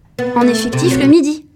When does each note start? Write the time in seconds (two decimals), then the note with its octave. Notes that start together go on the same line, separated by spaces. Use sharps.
0.19 B3
0.41 A3
0.73 C3
0.91 F#3